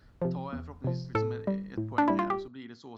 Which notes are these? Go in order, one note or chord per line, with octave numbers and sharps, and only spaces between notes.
C3 F3
E2
C3 F3
A2 A4
G3
A2
D4
G3 E4
F4
G4